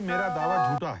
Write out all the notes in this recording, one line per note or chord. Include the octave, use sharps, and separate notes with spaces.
B3 F#5
B3
B3 A5
A5
F#4 G#5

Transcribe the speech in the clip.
میرا دعویٰ جھوٹا